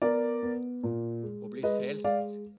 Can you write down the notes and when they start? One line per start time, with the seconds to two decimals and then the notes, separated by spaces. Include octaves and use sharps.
0.02 B3 A#4 D5
0.43 B3
0.83 A#2
1.23 G#3
1.63 G#3 B4 D#5
2.04 G#3 D5 F5